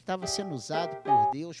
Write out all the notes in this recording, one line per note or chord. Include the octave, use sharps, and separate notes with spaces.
G4 G#4 D5 E5
G4 A#4 C5 E5
G4 C#5 D#5 G#5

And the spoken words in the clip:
estava sendo usado por Deus